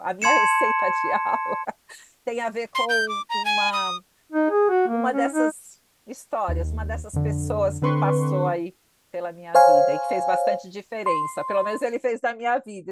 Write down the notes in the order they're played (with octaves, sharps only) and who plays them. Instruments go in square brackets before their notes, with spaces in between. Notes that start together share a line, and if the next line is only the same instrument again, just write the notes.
[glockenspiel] A5 C6 G#6 C#7 E7
[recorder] C6
G6
D6
A#5
G#5
D#6
[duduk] D#4
G#4
F#4
A#3
C#4
D#4
[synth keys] D#2
F2 D3
D3 C4 B4 C6 C#6
[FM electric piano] C5 C#5 F5 G#5
C6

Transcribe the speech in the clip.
a minha receita de aula, tem a ver com uma, uma dessas histórias, uma dessas pessoas que passou aí pela minha vida e que fez bastante diferença. Pelo menos ele fez na minha vida.